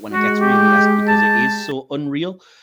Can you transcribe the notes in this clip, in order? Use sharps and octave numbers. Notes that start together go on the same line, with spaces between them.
G#3 F#4
G4
A5